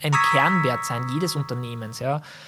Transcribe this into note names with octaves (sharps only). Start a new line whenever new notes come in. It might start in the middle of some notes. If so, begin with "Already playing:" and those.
A#5 C#6 D#6 E6 G#6 B6